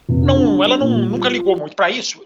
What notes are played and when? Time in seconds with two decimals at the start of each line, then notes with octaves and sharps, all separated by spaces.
0.09 F1
0.23 D3
0.37 D3
0.51 G3
0.66 D4
0.80 A#2
0.95 G3
1.09 F4
1.24 F4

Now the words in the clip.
não, ela não, nunca ligou muito para isso.